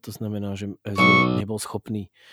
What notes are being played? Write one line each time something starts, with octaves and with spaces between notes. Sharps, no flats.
B1 C#6